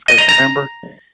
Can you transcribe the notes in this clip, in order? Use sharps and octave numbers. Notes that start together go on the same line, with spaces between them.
D#5
A#5
A#5